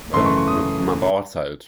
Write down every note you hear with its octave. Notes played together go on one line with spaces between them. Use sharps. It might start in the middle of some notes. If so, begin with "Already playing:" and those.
F#2 C#3 E3 A3 C6
C#6
C#6
D#6